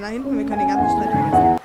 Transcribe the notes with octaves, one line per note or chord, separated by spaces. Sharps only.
C#4
A3
G#5
C#4
F#5
E2 G#5
A3
G#5
D#3
E2 F#5